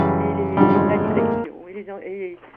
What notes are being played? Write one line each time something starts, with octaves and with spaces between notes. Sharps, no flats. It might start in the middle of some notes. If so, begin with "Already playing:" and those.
Already playing: F#2 C#3 E3 G3
G#1 F#2 D3 F3 G3
G#3
G#3
A3
A#3